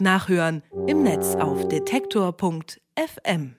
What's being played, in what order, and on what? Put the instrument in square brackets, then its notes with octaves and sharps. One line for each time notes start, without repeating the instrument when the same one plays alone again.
[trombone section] F#2 [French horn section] G4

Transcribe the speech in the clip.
nachhören im Netz auf detektor.fm.